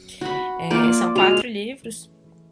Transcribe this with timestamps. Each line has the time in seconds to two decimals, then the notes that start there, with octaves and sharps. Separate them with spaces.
0.21 F#4 B5
0.71 A#3 F4 D5
1.16 G#3 F4 F#4 F7